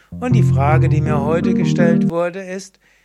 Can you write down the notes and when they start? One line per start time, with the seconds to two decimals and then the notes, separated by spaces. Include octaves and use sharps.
0.12 F2
0.31 C3 F3
0.49 F2
0.68 C3 F3
0.87 D3
1.06 G3 A#3
1.24 D3
1.43 G3 A#3
1.62 D#3
1.80 G3 A#3